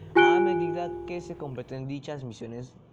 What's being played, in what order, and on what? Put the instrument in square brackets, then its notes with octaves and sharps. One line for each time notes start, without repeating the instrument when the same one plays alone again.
[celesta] F4 G4 G#5 F#6 D7 G7